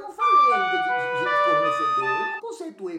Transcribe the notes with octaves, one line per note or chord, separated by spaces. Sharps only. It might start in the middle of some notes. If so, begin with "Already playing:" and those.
D6
F#5
B4
D5
D#6
A5